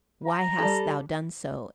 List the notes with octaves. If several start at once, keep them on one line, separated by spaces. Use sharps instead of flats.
A#5
G3 A4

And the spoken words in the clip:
Why hast thou done so?